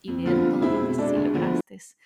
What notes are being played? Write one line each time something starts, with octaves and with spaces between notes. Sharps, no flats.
F2
D3 F3 B3 F4
F2
C3 G#3 C4 E4
B2
G#3 D4 A4 D5
D2
D3 F3 B3